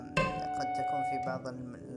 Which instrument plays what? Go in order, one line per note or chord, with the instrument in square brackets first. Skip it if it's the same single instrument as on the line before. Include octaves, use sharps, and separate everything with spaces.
[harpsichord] C5 [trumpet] F#5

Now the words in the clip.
قد تكون في بعض